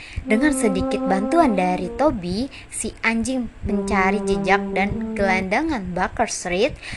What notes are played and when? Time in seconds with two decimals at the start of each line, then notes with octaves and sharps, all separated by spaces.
0.25 C4
1.61 D4
1.83 A#3
3.64 G3
4.92 A#3
4.98 A3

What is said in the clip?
Dengan sedikit bantuan dari Toby, si anjing pencari jejak dan gelandangan Baker Street